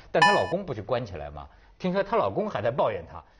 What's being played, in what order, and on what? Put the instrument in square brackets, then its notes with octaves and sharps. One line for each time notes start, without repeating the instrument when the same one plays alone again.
[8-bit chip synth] G#5 B5 A6